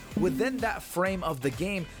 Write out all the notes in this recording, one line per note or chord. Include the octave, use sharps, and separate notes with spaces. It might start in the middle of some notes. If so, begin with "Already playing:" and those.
G#3
A#3
C4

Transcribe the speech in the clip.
within that frame of the game